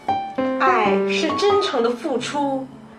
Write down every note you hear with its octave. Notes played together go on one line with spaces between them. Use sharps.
G5
C4
F#4
G3
C#6
D#6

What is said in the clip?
爱是真诚的付出，